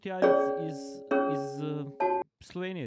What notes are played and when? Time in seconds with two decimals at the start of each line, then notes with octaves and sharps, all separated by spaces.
0.22 C#4 G#4 C#5 D5
1.11 C#4 G#4 C#5
2.00 F#4 C#5 A5